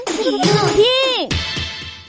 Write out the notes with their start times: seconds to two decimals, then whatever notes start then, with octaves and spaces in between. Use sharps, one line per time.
0.17 A4
0.24 C5
0.31 G#4
0.38 F#5
0.45 G#4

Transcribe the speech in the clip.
一路听。